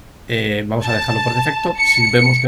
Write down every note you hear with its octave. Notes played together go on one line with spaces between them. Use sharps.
A5
C#7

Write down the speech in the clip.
Eh, vamos a dejarlo por defecto. Si vemos que